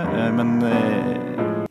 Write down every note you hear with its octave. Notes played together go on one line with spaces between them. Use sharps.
G1 G2 D#3 G3
B2 F#3 B3 D4
A2 F3 G#3